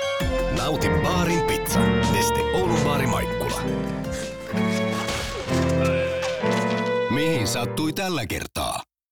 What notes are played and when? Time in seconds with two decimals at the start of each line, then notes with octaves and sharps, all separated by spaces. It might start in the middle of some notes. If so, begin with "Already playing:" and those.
Already playing: C#5
0.30 C5
0.77 F2 D3 F3 G#3 A#4
1.24 A4
1.70 A#2 F#3 A3 A#4
2.64 A#2 F3 A3 B4
3.57 C3 D#3 G3
4.05 C5
4.51 A2 F#3 A3 C#5
5.45 F2 C3 E3 C5
6.39 A#2 F#3 A3 B4
7.33 A#2 G3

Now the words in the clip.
Nauti baarin pizza. Neste Oulun baari Maikkula. Mihin sattui tällä kertaa?